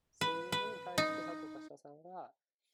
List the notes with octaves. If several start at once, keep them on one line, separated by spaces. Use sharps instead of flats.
B4
B4
D#4